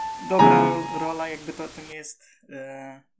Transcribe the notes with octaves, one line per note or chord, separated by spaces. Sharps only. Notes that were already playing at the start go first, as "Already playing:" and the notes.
Already playing: A5
C#3 E3 G#3 B3 E4 G#5 A#5